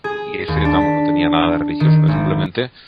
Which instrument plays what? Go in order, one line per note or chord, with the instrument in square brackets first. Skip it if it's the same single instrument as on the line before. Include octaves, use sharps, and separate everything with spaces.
[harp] G#4
D#2
D4
B6
D#3
G#1